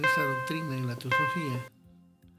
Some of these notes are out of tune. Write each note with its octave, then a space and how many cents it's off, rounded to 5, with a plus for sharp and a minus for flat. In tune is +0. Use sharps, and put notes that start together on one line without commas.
C5 -5
C5 +5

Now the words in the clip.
esta doctrina, en la teosofía,